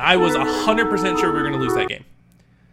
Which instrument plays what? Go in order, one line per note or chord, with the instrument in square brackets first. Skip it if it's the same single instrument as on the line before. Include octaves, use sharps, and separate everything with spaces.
[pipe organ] B3 D#4 [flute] A4
[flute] B4
A4
G#4
A4
[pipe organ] E4 G#4
[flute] F#4